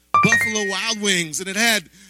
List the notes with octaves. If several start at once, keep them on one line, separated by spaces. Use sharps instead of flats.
D6
D7
A#6
C7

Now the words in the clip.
Buffalo Wild Wings and it had